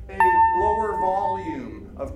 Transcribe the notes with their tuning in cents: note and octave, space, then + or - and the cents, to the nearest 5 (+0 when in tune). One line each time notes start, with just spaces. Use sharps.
A5 +35